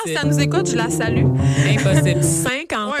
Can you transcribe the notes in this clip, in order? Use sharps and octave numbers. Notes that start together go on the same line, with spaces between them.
D3
D3
F3
E3
D#3
B2
C#3
C3
C#3
D3
D3
D3
D3
F3
E3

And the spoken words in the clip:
Si ça nous écoute, je la salue. Impossible. 50 Ouais.